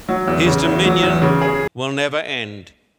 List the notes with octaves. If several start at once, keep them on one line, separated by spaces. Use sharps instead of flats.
F#3
E2
C#3
E2
F#3
E2
C#3
G#4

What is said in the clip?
his dominion will never end.